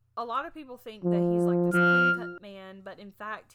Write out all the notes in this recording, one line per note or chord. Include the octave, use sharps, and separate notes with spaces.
F3
F3 F6